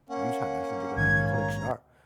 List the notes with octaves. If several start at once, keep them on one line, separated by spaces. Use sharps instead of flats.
A#3 C#4 F#5
A#1 G#2 D#3 G#6
A#5